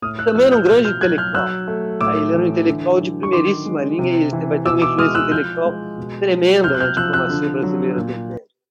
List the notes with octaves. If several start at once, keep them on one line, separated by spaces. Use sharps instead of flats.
A2 D#6 F6
E6 F#6
F3 E6 F#6
F6 G6
B2 F6 G6
F6 G6
F#3 F#6 G#6
F6 G6
F#3 E6 F#6
A3
A2 D6 E6
E3
D3
F#3
C#6
D#3 C6 D6
G#3
C3
E3
B2 D6 E6
D6 E6
G#3 D#6 F6
E6 F#6
F3 F6 G6
G#3
B2
F#3
C3 F6 G6
F#6
F6 G6
F3 E6 F#6
E6 F#6
D3
F#3
A#2